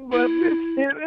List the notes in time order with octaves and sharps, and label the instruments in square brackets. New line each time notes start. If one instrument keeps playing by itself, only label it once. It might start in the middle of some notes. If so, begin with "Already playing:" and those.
[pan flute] E4